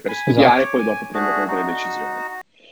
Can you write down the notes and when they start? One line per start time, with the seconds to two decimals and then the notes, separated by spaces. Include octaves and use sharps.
0.08 G#5 B5
0.42 C#5 D6
0.79 G#5
1.14 A3 D4 F#4 G#4
1.48 D#4 F#4